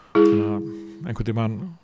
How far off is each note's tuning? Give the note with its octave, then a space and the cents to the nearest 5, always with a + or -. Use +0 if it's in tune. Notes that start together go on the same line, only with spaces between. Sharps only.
G3 +45 E4 +0 G#4 +0